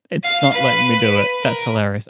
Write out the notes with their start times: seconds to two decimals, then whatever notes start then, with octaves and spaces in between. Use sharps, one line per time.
0.24 F5
0.53 B4
1.42 A#4